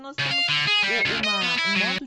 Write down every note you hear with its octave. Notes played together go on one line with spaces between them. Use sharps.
C#3
F5
D3
G#4
G3
C#2
D#5
B3
E4
F#3